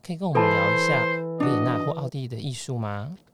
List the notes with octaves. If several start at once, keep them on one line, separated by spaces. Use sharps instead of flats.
E3 A4 C5 A5
D4 F#4 D#5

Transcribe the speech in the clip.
可以跟我们聊一下维也纳或奥地利的艺术吗？